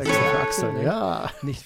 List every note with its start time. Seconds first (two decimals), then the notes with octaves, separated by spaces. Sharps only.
0.05 A4 B4 C#5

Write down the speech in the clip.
Axel für Axel. ne? Ja, Nicht